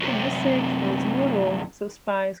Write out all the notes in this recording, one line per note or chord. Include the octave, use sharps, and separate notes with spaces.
F#2 C3